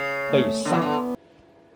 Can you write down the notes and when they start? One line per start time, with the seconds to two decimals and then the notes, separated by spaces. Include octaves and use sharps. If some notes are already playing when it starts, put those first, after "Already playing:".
Already playing: C#3
0.29 A3
0.65 D3 B3
0.73 E3
0.82 D3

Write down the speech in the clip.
被杀。